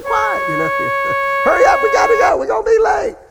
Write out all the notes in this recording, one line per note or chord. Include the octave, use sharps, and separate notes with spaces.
C#5
C#5